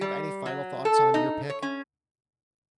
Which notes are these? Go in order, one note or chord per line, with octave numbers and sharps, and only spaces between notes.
G3
F#3
A4
D#4
C#5
C#4